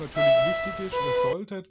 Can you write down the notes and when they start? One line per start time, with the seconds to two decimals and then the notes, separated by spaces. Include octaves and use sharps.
0.16 E5
0.93 B4